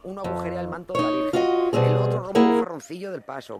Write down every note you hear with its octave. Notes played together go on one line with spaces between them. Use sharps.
F2
D#4 C#5
F4 F#4 D#5
B2 G3 C4 G#4
A#3 E4 G#4 A#4 F#5